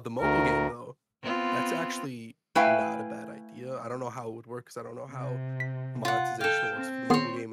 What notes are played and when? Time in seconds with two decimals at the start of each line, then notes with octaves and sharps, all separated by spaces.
0.21 D2 A#4
1.22 B3 C4 F4
2.55 A3 E4 B4 F5 G5 G#5
5.11 C3
5.60 B6
6.05 F4 F#5
6.41 A4 F5 G5
6.74 C4
7.10 D#3 B3 G#4 C#5 C6